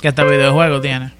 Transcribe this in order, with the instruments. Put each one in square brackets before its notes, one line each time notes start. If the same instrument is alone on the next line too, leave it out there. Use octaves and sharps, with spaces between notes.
[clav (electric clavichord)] C5